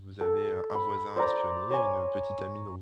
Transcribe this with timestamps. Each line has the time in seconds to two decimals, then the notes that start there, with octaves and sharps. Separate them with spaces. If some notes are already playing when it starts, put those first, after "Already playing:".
0.21 A4
0.75 B5
1.16 C5 D5 A#5
1.71 C#5 G#5